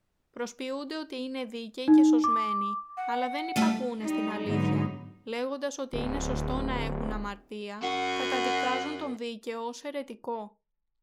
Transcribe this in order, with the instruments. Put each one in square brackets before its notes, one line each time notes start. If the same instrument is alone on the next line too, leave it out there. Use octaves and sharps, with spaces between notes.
[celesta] D#4
D6
[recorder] F#5
[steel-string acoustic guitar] G3 A3 F4
[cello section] G3 D#4
G#2 D3 F#3 B3 D#4
[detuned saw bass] D1
[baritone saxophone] F#2 [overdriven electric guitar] F#4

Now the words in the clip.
Προσποιούνται ότι είναι δίκαιοι και σωσμένοι, αλλά δεν υπακούνε στην αλήθεια. Λέγοντας ότι είναι σωστό να έχουν αμαρτία, καταδικάζουν τον δίκαιο ως αιρετικό.